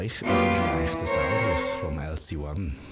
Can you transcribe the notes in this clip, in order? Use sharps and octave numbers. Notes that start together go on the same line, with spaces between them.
F#3 A#3 B3 D4 F4 G4
E3
C4 A#4 C5 C#5